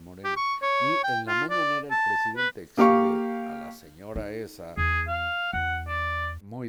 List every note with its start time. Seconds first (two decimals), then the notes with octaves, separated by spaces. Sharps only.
0.24 G4
0.37 C#6
0.62 C#5
1.04 G5
1.28 F4
1.50 D5
1.91 A5
2.37 B4
2.77 A#3 G4 F5 C#6
4.16 D#4
4.77 E2 G#4
5.08 F5
5.53 E2 F#5
5.88 D5